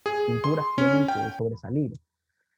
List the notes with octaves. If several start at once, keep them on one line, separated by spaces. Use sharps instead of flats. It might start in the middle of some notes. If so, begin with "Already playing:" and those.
G#4
C6
C#4
G5